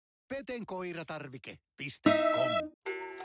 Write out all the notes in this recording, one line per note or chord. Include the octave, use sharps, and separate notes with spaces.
D#4 E5